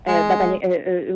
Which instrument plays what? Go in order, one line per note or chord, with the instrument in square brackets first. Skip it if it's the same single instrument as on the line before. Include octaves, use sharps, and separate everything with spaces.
[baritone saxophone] G#3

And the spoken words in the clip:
badanie,